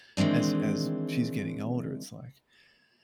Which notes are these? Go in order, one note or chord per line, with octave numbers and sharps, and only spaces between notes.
D#3 E3 G#3 C4 D4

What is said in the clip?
as as she's getting older, it's like